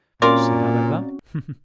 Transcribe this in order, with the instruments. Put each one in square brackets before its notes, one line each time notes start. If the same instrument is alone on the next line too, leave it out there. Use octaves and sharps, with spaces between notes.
[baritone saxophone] A#2 [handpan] C4 C#4 F#4 [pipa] F4 A#4 D5